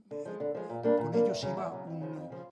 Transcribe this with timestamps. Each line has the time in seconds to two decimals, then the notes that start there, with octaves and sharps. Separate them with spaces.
0.11 D3
0.25 F3 G#3
0.40 D3
0.55 F3 G#3
0.69 A#2
0.83 G3 A#3 D4
0.98 A#2
1.13 G3 A#3 D4
1.28 E2
1.43 C#3 F#3
1.57 E2
1.72 C#3 F#3
1.87 F2
2.01 C#3 F3
2.16 F2
2.30 C#3 F3